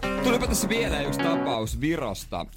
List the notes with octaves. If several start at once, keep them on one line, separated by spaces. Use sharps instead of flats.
G3 C4
C#3
D#2
D#2
C#2
C#2
C#2
C#2
F#3 C#4
B2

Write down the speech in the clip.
Tulipa tässä vielä yksi tapaus Virosta.